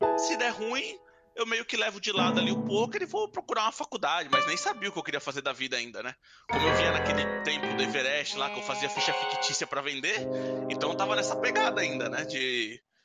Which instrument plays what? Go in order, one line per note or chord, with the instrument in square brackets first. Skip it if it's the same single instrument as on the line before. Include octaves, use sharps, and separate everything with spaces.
[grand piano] E4 G#4 B4 G#5 A5
[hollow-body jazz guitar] A#2 D3 A3 B3
[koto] D5
[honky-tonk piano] F1 C#7 [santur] A#3 A#4
[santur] F#4 C5 D6 [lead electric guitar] G#4 B4 [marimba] D#5
[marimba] G#3 D5 E6
[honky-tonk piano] A#6
[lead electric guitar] A2 G4
[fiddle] G#3 G#5
[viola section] G#4 C5 F#5 [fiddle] C#5 F#6 [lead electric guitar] G5 A#5
[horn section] G#2 C3